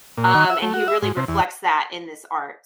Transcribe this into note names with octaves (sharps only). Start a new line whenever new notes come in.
A#2
D#3
E5
A3
F#4
E5
G#2
C3
E2